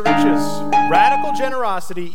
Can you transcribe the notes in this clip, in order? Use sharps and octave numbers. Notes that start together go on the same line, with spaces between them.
D#3 G#3 D4 F5
G#5
G#5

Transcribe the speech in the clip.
riches, radical generosity,